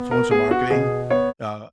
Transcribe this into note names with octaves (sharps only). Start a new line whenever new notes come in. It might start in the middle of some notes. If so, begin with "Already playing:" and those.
Already playing: B3
A#4
B3 G#4
F#4
B2 G#4
B3 C#5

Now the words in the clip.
influencer marketing. Uh,